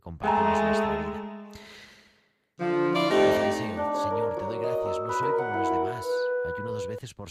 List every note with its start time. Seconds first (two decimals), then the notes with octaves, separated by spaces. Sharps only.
0.24 G#3 A3 G5 G#5 A#5
2.60 D3 F3
2.95 E4 F4 D5
3.11 A3 C4 D#4 G4
3.77 D4
3.95 C#5
4.10 A#4
4.37 F#3
4.64 D#5
4.85 E6
5.09 B4
5.23 A#4
5.38 F#5
5.54 E4
5.70 F#4
6.03 B4